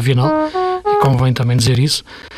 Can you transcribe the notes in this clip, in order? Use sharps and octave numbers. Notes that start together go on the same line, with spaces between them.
D#4
F#4
G#4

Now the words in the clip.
final, convém também dizer isso,